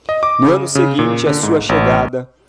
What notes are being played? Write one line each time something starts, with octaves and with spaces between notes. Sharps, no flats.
D#5
D6
C#3
C#3
A#2
D3
G#2
A1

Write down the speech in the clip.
No ano seguinte à sua chegada